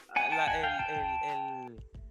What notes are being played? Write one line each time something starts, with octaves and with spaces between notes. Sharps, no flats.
F#5 G#5
G5 A5
F#5 G#5
F5 G5
G5 A5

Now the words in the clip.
la, el, el, el,